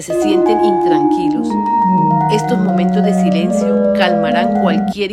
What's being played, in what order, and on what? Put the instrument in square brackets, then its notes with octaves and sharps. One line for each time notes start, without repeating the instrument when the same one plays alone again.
[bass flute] F4 [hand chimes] D#5
[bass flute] D#4 [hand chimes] F#5
[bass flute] F4 [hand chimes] F#5
[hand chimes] G#5
[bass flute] F4
F4
D#4
D4
D#4
D4
A#3
[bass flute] G#3 [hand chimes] A#5
[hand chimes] A#5
[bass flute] F#3 [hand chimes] A#5
[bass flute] D#3 [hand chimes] A#5
[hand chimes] F5
F#5
[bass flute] F#3 [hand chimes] F#5
[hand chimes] F5
F5
D#5
D5
[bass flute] G#3
A#3
[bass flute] G#3 [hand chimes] D5
[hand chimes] B4
D5
F5
[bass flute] B3
[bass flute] A#3 [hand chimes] F5
[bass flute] G#3
[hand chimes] F#5
[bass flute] F#3
G#3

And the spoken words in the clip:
se sienten intranquilos, estos momentos de silencio calmarán cualquier